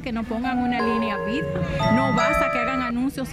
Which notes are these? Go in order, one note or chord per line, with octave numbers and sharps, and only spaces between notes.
B3
C#4 F#5
G#4 A#4 C#5 C6 G#6
F2 D3 F3
A#2 G3 E5 A5 D#6 B6
D5 E5 E6 G#6 D7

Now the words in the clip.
que nos pongan una línea vida, no basta que hagan anuncios